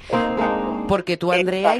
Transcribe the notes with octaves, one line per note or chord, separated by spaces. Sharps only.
A#3 C4 D#4
G#3 A#3 D4 D#4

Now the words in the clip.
Exacto. Porque tú, Andrea, Exacto.